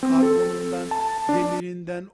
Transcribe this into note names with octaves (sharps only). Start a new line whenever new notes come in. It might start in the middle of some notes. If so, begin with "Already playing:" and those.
C4
A4
A5
D4